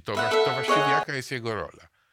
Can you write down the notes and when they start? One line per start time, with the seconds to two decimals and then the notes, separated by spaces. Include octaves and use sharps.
0.15 B4 E5 F#5
0.31 A4 E5
0.68 G#4 C#5 D#5 F#5